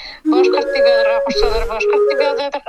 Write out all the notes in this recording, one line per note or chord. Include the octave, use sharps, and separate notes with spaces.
D#4
F#4
A#4
C#5
C#5
G#4
A#4
G#4
G#4
C#5
A#4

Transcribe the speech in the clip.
Башкорт дип яздырырга кушсалар, башкорт дип яздырдык.